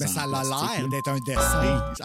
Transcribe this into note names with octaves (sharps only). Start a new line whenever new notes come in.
C6
A#1 C#4 G4 B4 C#5 D6 E6